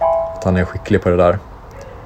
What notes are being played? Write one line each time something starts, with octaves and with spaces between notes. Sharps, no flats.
E5 G5 G#5 B5 C6